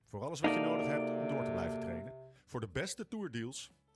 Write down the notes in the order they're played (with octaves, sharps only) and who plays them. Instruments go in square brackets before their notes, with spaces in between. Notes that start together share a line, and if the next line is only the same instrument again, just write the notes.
[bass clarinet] C3 [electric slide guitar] A#3 F#4 A4 [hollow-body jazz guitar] D#4 [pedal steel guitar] D5 F5